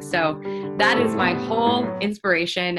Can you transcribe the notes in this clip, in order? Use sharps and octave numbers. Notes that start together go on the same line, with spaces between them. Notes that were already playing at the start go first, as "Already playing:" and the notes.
Already playing: D3 G3 D4
D3
G3
G3
D3
G3 C4 C5
A3 A4
A2
A3 A4
A2 B3 B4
G3
G3
A2
F#3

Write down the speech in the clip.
So that is my whole inspiration